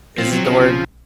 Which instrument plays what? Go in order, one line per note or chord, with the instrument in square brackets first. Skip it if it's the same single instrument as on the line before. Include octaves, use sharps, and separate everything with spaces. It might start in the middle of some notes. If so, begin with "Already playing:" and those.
[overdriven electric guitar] F3 [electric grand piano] C4
[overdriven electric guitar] F#3
[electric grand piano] C#3 [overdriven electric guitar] F3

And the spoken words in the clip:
Is it the word?